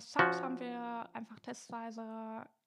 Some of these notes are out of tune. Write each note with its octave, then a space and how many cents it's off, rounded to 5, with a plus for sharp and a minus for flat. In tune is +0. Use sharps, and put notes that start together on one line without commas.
F3 -15 C#4 +20 F#4 +0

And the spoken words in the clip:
Subs haben wir einfach testweise